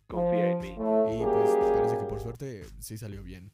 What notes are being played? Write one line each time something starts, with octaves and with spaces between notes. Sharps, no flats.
F3
A2 A3
F#2 G3 A#3 G4 G#4